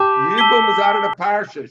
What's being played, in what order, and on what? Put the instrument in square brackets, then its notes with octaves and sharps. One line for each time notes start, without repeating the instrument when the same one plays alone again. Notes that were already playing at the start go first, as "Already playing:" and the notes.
Already playing: [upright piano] G4 [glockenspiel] A5 D6 G6 E7
[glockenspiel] A5 E6 B6 G7